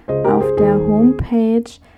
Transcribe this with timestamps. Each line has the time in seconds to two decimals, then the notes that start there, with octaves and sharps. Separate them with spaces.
0.08 C#2 C#3 C5 D#5
0.24 G4 A#4
0.41 G#4 C5
0.57 D#2 D#3 G#4 C5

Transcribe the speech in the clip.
auf der Homepage,